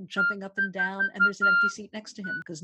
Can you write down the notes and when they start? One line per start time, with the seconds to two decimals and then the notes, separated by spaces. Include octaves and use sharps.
0.17 F6
0.58 G6
0.78 G6
0.99 G6
1.20 F6
1.41 F6
2.24 F#6